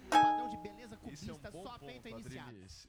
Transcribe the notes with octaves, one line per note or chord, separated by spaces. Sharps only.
D#4 A4 G#5